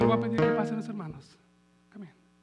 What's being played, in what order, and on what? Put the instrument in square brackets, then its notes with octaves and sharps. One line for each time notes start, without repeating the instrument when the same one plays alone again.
[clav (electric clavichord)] A#2
D#3 A#3